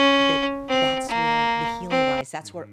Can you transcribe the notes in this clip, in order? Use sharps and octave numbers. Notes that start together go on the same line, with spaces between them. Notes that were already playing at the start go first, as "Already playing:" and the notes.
Already playing: C#4
C4
A#3
C4